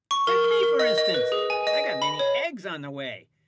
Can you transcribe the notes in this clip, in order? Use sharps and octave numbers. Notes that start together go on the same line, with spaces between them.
C#6
A#4
A#4
A#4
D#5
D#5
B4
G#4
G#5
D#5
D#5
B5
C#5